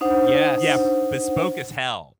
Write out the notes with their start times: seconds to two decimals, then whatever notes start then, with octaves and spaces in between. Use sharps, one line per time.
0.01 D4 D#4 C5 F#5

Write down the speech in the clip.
Yes. Yeah, bespoke as hell.